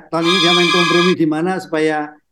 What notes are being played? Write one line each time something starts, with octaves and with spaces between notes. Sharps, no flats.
C6 D6 D#6 G#6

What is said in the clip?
Tahun ini dia main kompromi di mana supaya